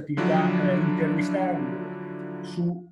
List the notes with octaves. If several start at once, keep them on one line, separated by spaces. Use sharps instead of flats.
D3 F3 F#3 D4 E4